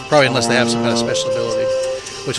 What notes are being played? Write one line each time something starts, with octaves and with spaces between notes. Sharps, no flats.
A#2
C5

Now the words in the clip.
probably unless they have some kind of special ability, which